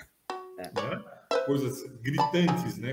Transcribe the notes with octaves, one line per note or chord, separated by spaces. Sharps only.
F#4
B4 C#5 D5
B4 C5 E5
D5 A5 B5
F#3 D#4 G#4